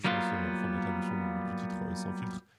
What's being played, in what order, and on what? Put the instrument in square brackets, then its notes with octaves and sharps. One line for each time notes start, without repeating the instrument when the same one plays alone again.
[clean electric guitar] F#3 G3 A#3 B3 F4